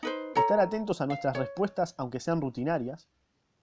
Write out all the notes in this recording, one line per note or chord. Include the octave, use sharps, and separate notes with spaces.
D#4 B4 C5
A4 C#5 A#5
F5
C#5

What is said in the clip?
Estar atentos a nuestras respuestas, aunque sean rutinarias,